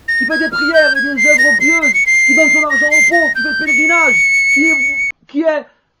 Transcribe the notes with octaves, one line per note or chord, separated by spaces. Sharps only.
A#6
G#6
F6
G6
G#6
C7
A#6
C7
C7
C#7
C7
A#6
C7
A#6
G6
C#7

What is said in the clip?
qui fait des prières et des œuvres pieuses, qui donne son argent aux pauvres, qui fait le pèlerinage, qui, qui, est,